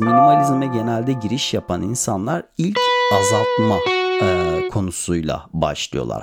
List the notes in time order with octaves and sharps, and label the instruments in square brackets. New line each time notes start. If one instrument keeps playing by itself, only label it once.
[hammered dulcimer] F3 D5
[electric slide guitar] B4
F#4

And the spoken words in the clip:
Minimalizme genelde giriş yapan insanlar ilk azaltma e, konusuyla başlıyorlar.